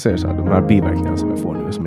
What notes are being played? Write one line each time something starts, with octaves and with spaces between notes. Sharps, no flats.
F2 D#4
C4
D#3 G#3 A#3
F2 D#4
D#4
D#3 G#3
G#2 G#4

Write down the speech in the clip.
ser så här, de här biverkningarna som jag får nu som